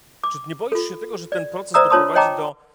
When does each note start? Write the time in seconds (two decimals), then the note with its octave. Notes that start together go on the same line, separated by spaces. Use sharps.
0.24 D6
0.72 F4 A4
1.32 D5
1.74 C5 D5 E5 A#5 D#6 E6
1.90 D4 F4 C#5 A5 C6 D#6
2.15 C#5 D#5 G5 A5 A#5 D6